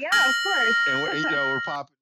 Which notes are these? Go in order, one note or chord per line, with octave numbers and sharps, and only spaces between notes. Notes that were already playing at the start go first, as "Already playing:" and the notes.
F6 A#6 F#7